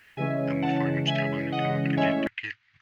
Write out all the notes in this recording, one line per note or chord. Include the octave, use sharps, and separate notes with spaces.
C#3 E3 G#3 C#4 E5 G#5
F#5 A5
E5 G#5
D#5 F#5
A2 G#3 C#4 C#5 E5